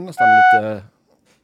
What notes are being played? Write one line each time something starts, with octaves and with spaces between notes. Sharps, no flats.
F#5